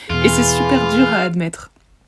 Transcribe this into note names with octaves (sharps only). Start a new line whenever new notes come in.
E2 B2 E3 F4 G#4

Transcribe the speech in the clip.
Et c'est super dur à admettre.